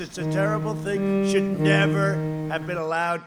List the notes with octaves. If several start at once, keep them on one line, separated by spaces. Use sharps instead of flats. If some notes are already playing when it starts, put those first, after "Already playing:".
D#3
G3
D#3
D#3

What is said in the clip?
It's a terrible thing. Should never have been allowed